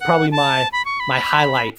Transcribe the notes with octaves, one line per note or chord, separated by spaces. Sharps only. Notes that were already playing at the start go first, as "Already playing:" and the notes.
Already playing: F#5
A5
B5
C#6
B5